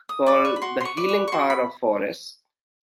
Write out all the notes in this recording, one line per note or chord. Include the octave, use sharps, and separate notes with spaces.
D#6
B4 D5 D6
C#6
B5
F#4 C6
C6
C#6
B4 D5
C#6
C#6
F#4 C6
B5